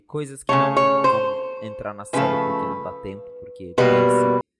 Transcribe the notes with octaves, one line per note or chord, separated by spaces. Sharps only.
C#3 F#3 A3 C#5
C#5
C5
C#3 F3 A3 B4
B2 G3 A#3 B4